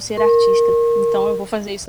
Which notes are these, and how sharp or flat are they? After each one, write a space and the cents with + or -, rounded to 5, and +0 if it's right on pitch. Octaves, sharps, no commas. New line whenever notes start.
A#4 +0 C#6 -45